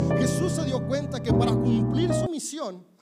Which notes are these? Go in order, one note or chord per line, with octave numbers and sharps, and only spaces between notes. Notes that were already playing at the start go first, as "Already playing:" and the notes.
Already playing: F1 E2 C#3 E3 G3 C#5
D5
B1 A#2 G3
D#5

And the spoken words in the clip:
Jesús se dio cuenta que para cumplir su misión,